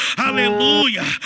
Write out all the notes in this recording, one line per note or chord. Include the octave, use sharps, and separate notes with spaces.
G#3